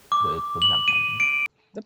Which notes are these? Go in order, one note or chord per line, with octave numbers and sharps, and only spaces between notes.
D6
F#7
D#7
D7